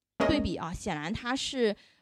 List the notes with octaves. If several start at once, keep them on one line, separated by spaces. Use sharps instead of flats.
G#3 C#4 A#4 D#5